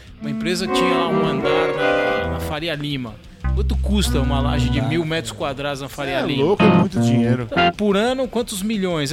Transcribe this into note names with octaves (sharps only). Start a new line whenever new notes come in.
A3
B3 C#4 F#4 C5
E3 G3 A#3 G4
D4 F#4 A#4 C5 C#5
D4 G4 B4 C5 D#5 F5
E2
C2
B2 B3
C2 G#2 F3 F#3 D#5
A#2
F2 F4 G4 F5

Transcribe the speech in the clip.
uma empresa que tinha lá um andar na, na, na Faria Lima. Quanto custa uma laje de Andar, mil metros quadrados na Faria é Lima? louco, é muito dinheiro. Então, por ano, quantos milhões?